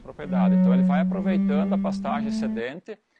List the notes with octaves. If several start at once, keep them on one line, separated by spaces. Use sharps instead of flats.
F#3
G3
A3